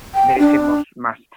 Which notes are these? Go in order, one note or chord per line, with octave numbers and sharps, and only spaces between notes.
G5
D4